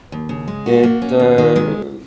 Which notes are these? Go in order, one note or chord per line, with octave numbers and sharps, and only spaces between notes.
D#2
C#3
G#3
F#4
A#3
C#4
D#2
D#3
G#3